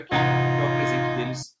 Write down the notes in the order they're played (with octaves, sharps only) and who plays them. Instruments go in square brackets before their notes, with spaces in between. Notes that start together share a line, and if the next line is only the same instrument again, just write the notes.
[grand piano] A1 F#5 A#5 [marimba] C3 [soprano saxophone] D#4 [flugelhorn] F4